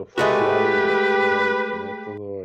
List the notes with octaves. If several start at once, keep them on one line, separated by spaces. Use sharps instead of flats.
G#3 A3 F#4 G4 B4